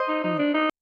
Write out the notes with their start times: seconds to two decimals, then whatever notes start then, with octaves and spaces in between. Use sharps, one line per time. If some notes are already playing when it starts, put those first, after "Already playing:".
Already playing: C5 D#5
0.08 D#4
0.24 D#4
0.39 D4
0.54 D#4